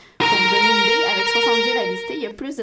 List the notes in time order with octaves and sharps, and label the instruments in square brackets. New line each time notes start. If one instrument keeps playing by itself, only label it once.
[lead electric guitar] A#4 A#5